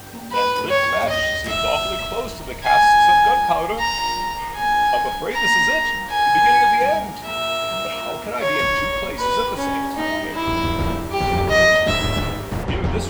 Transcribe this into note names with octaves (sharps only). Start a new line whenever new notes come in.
B4
C#5
D#5
E5
G#5
A#5
G#5
A#5
G#5
E5
C#5
B4
C#4
D#4
E4
G4
D#5
E5